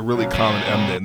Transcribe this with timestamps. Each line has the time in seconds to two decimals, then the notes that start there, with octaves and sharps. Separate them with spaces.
0.14 B2 F#3 A#3 C#4
0.34 F2
0.39 F#2
0.65 F2 B2 F#3 A#3 C#4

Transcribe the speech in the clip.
really common M name.